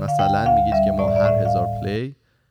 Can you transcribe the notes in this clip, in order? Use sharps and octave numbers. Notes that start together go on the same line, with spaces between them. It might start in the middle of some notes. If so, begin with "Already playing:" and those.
Already playing: D3
F5
D2 G5
D2 F5
G3 E5
A2 D5
E5
D5
A2 E5
F5